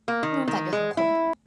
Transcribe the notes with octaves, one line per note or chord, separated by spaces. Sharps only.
A#3
D#3
D#3
G#3
E4